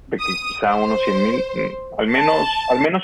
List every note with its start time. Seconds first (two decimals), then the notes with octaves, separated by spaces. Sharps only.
0.20 D#6
0.67 C5
2.10 A5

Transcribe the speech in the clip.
de que quizá unos 100 mil, mm, al menos, al menos